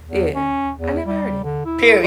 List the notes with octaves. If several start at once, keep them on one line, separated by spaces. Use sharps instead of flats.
E2
C#4
E2
G3
D3
E4